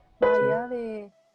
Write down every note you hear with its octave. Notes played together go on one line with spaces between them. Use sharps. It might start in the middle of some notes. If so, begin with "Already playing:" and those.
B4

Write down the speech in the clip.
más Sí. allá de,